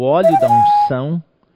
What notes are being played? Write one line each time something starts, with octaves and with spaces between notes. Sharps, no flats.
E5
G5
E5
G#5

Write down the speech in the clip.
óleo da unção